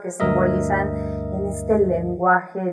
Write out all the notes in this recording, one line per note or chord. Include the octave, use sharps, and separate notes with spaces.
D2 G2 A#4 D#5 E5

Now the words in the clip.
que simbolizan en este lenguaje